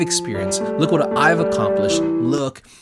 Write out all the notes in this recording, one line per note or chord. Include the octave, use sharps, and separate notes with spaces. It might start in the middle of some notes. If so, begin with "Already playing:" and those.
Already playing: F3
G3
A3
G3
A3
G3
G3
E3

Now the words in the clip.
experienced, look what I've accomplished, look